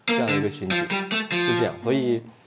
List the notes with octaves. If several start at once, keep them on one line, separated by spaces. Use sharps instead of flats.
A#3
D3
F3
G3
A3
F3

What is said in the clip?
这样的一个群体，是这样。所以，